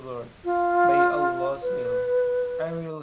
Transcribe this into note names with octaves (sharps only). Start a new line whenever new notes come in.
F4
B4